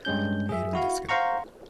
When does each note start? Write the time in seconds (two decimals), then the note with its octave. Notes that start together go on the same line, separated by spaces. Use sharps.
0.05 G2 G#3 C#4 G6
0.49 G#4 E5
0.73 E4 F#4 F5
1.09 C5 F5 F#5 A#5 C#6